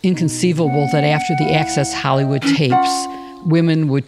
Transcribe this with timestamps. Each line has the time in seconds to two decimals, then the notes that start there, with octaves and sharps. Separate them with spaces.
0.14 B2 D#4
0.64 A#3 C#4 F#5
1.40 D2 E4 F5
2.12 D#5 E5 G5
2.42 D#3 E3 C#4
2.70 C#4 F4 F#5